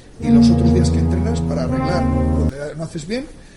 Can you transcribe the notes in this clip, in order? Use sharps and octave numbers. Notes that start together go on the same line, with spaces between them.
E2 C#3 A#3
D#2 C#3 C4